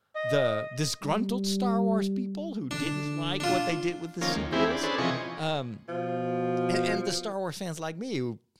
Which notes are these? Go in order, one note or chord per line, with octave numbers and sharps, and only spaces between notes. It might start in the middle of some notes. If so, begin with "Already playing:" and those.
D#5
G3
D3 D4
D4 F4
D#3 F3 A#3 C#4
D#2
E3 C4 E4 G4 G#4
D4
C#4 D4 G#4 A4 B4 C5
C3 E3 F3 D#5 G#5 C#6
B2 F3